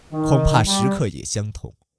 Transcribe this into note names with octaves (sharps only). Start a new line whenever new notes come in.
D#3
G3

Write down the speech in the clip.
恐怕时刻也相同。